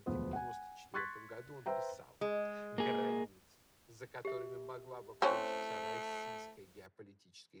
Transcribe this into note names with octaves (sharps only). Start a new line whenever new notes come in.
E1 D2 F3 B3 C5
F#5 G#5
C6 C#6 F#6 G#6 A6 B6
B4 C5 E5 G5 A#5
G#3
A#3 G#4
G4 E5
A3 C4 C#4 E4 C5